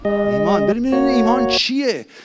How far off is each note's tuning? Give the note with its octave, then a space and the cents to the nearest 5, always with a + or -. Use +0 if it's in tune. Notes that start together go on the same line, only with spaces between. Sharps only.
G#3 -40 D#5 +0
A#3 +0 F#4 +0 C#5 +0